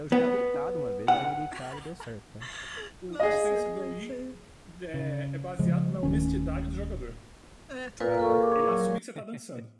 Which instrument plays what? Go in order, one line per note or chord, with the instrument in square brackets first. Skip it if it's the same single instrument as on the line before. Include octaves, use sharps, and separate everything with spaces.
[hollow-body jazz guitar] B3
F#5
[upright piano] G#4 D#5
[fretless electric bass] C#3
C#3 F3 G#3
D1 D#3 C#4
[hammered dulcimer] A#2 [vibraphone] F4 B4
[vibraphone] A4 C#6
G#4 D6
[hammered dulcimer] C#5
[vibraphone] F#3 [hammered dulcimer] C#6
[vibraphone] A#4